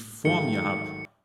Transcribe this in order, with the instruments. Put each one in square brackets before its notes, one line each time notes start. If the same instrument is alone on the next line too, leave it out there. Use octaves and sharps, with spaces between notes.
[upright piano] G#2 D#3 F#3 A3 [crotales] C#7